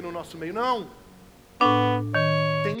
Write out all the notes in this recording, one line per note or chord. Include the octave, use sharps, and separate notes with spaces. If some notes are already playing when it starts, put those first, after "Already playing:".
A2 B3 D4
D#3 C#5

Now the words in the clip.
no nosso meio. Não. Tem